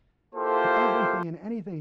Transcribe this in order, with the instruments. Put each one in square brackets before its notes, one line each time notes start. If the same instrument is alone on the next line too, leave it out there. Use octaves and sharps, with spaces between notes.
[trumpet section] A#3 E4 F4 G4 A4 C5